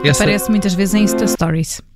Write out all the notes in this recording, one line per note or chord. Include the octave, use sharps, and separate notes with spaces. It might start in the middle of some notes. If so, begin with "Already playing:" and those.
Already playing: C4 F#4 C5
F3 A3 C4 F#4 C5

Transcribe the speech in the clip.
Essa Aparece muitas vezes em Insta Stories.